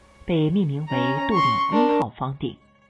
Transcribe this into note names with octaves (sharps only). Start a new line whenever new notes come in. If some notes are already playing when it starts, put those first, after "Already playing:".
C#4 A#5
C6 C#6
D4 A#4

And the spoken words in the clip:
被命名为杜岭一号方鼎，